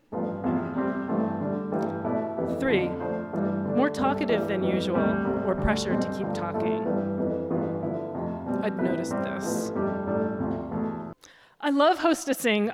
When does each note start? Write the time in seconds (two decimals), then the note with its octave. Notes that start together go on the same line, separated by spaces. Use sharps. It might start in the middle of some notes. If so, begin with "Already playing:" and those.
0.12 A1 G2 F3 B3
0.44 E2 C3 F3
0.75 C3 G3 C4 G4
1.08 G2 E3 A3 C4 G4
1.40 D3 G3 D4
1.72 G2 E3 G3
2.04 B2 A3 E4 B4 D5
2.36 F2 E3 B3 E4 G4
2.68 F2 D3 F3
3.00 F3 A3 D4 F4 C5
3.33 G2 E3 G3 D4
3.65 D3 A3 D4
3.97 C2 C3 G3 D4 A4
4.29 G2 E3 G3
4.61 F2 E3 G3 B3
4.94 D2 C3 G3 D4 G4
5.25 C2 C3 G3 C4
5.57 D2 D3 G3
5.89 B1 B2 G3 C4
6.21 G2 D3 F3
6.54 A2 F3 A3 E4 A4
6.85 G2 E3 G3 B3
7.18 F2 E3 B3
7.50 A1 G2 E3 B3 F4
7.82 D3 F3 B3 E4
8.14 F2 C3 F3 A3
8.46 B2 G3 C4
8.78 C3 E3 B3 E4 B4
9.10 C3 G3 C4 G4 C5
9.42 A1 A2 F3 B3
9.75 F2 C3 G3 D4 G4
10.07 A1 A2 G3 D4 A4
10.38 D2 C3 F3
10.71 E2 B2 A3